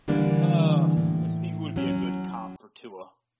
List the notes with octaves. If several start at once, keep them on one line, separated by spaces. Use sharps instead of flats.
D3 E3 G3 A#3 D4
A2
F#3 C#4